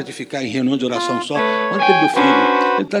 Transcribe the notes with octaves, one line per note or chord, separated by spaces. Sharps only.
F4
A3 B4 C#5
G5 G#5
C#4 D4 F#4 B4 C5